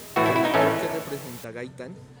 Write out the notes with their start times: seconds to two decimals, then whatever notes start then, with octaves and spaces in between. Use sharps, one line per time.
0.16 A2 E3 A3 F#4
0.26 E4
0.36 E4
0.45 D#4
0.54 A2 E3 A3 C#4